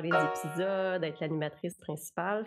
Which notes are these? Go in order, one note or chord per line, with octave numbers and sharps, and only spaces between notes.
F#4 A#4 C#5 D#5 E6 F6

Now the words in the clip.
les épisodes, d'être l'animatrice principale.